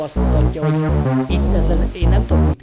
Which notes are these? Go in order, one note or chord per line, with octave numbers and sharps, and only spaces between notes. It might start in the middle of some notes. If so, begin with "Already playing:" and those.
B1
D#3
D2
C3
C#2
G1
A#1
D#2